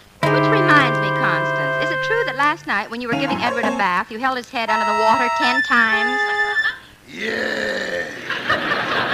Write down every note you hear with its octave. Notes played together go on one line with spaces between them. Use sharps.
D3 D#4 E4 G4 G#4 C5
D#2 C#4 F5 D#7 F7
F#2 A2 G#5 C6
C5 C#5
A#3 C4 C5 C#5 G#5 A5
E5 A#5
A6
G#4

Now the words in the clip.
Which reminds me, Constance, is it true that last night when you were giving Edward a bath, you held his head under the water ten times? Yeah.